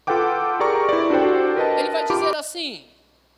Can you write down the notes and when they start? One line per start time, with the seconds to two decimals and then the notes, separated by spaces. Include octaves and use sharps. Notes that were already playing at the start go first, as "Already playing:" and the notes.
0.07 F4 A4 B4 F#5 G5 D6
0.60 G4 G#4 A#4 D5 A#5 C#6
0.89 E4 B4 D5
1.10 D4 F#4 G4 A4 C5 G5
1.56 A#4 B4 D#5 A5
2.10 F4 G4 B5 D6